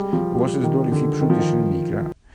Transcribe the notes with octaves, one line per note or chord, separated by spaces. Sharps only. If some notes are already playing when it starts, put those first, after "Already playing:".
Already playing: G3 G#3
F3
G3
D#3
D3
D#3
F3
D#3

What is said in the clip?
вот из доли фипшут и шельмикра,